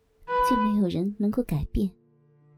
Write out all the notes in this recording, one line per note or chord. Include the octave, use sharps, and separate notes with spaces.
B4